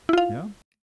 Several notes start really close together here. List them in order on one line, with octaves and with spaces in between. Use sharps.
E4 F4 F5